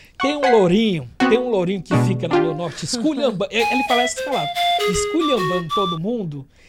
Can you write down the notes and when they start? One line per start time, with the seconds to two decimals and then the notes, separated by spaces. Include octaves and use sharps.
0.20 F#5 C#6
0.43 C5 F#5 G#5 G#6 B6 C7
1.20 B3 C4 F#4
1.91 B2 G#3 D4 F#4
2.31 D4 F4 G4
3.60 G#5
3.88 E5
4.17 C5
4.32 F5
4.55 F5
4.80 G#4
4.93 G#4
5.20 D6
5.37 F#4
5.70 D6